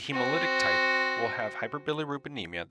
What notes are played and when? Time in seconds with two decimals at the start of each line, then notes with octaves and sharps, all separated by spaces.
0.11 C4 F#4